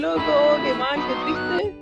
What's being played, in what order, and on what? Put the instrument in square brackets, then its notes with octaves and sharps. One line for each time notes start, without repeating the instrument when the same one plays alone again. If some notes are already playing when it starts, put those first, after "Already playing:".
[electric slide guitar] D#3 A3 E4 [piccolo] B5
[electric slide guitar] F#3 B3 D#4 [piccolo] B5
[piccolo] C6
D#6
F#6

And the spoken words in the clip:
loco, qué mal, qué triste,